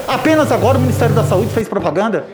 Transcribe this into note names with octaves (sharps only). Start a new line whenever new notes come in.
C3
A2
A2
G2
D3
C3
A#2